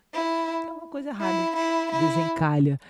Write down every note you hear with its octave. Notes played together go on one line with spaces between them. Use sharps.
E4
E4
E4
E4